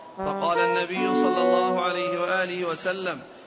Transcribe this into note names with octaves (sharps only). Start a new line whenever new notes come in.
G3
A#4
B3 D4 F#4 A4
B3 B4 C#5
C#5 D#6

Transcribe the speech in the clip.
فقال النبي صلى الله عليه وآله وسلم